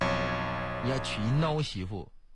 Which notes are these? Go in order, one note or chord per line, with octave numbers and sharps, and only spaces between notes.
B1 F2 C#5